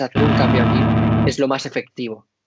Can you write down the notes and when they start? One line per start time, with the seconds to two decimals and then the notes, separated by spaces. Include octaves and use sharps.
0.17 D#2 A2